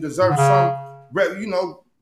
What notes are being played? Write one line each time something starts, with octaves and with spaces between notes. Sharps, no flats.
A2
D3
C#3